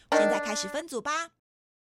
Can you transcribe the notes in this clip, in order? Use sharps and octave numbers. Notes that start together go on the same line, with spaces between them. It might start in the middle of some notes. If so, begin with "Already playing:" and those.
D#3 D4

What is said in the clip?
现在开始分组吧。